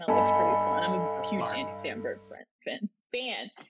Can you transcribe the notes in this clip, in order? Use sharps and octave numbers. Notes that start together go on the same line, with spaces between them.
G2 A4 D#5 G#5 B5